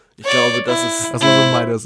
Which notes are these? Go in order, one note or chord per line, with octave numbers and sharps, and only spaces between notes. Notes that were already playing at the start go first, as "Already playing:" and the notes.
C#5 D5
E4
E4 C5